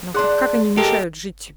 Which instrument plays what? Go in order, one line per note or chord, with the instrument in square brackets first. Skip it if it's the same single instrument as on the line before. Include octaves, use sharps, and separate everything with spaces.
[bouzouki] D4 F#5 [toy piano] G#4 C6
[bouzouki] G#3 A#3 [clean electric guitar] G4 A4 A#4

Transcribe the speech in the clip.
Ну, как, как они мешают жить тебе?